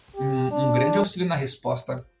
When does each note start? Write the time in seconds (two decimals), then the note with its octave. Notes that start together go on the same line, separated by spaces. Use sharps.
0.16 G4
0.51 D4